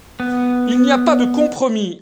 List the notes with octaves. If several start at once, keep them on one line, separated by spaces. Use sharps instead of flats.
B3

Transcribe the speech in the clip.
Il n'y a pas de compromis.